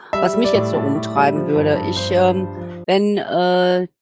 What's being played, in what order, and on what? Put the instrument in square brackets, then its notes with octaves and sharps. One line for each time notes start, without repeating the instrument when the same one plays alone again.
[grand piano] G3 E5
G3
D5
A2
A2
A2
G3
F3
G2
G2
G2 C5
G2
G2
F3